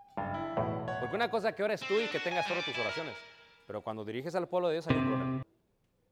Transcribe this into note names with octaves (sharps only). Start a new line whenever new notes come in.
F#1 G2
E4
B1 E2 A2
C#5 F#5
C4
D4
F#4
G#5
G3
D5
E4
A#4
C3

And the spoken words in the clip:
Porque una cosa que ores tú y que tengas todo tus oraciones, pero cuando diriges al pueblo de Dios hay un problema.